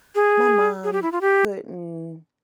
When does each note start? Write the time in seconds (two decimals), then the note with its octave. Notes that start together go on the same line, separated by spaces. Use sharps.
0.15 G#4
0.84 G#4
0.93 G4
1.02 E4
1.12 F4
1.21 G4